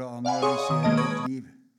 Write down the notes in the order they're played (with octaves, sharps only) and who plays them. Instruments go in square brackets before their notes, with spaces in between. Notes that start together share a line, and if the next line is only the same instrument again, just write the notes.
[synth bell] D5 F5 F#5 G#5 B5
G#4 C#5 G#5 C6 C#6 D#6
C#5 D#5
D#3 D#6
D#3 G#3 A#3 D#5 A5 D7
B4 B5 C#6 D#6 G#6